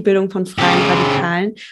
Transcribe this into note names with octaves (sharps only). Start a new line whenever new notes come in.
C#3 G4